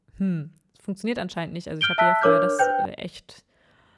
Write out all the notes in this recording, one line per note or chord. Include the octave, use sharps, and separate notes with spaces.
F6 G6 D7 G7
E5 A5 E6 F#6 B6
D4 A#4 C#5 D6 F6 G6
B4 C5 G5 G6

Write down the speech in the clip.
hm, funktioniert anscheinend nicht. Also ich habe ja vorher das äh, echt